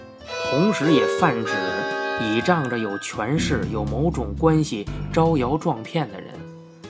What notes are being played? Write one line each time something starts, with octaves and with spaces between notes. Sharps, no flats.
B4 E5
G4 A#4 C#5
C#4 D#5 D#6 G6 G#6
D#2 A2 F3 B3
C#2
G1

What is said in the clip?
同时也泛指倚仗着有权势、有某种关系招摇撞骗的人，